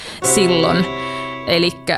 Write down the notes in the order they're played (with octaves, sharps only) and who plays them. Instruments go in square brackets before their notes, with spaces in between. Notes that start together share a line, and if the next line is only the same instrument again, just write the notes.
[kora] C3 F#4 [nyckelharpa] E4 C#5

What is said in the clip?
silloin. Eli